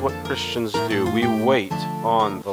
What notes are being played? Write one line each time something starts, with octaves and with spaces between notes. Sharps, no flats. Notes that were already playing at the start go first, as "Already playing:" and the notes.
Already playing: F2 D3 F3 A#3 D4
A4 A5
A#4 A#5
A2 A3 D4 A#4 A#5
A4 A5
F4 F5
G4 G5
D3 F3 A3 D4 A4 A5
A#4 A#5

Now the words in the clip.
what Christians do. We wait on the